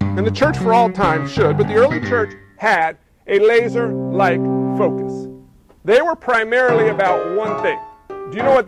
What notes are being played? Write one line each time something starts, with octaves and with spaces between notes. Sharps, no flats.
G2
C2
F#3
C#3
G1
G1
A#2
G2
C3 G3
D#1 D2 E3 B3 G4 E5
F4 G#4 C5 D5 D#5
B1 G#4 E5 C#6
A5
G4
D#1 G#1 A#2 F#5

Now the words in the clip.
and the church for all time should, but the early church had a laser like focus. They were primarily about one thing. Do you know what